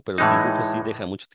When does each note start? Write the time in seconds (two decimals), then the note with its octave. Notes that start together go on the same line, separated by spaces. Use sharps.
0.18 A2 E3 G#3 D#4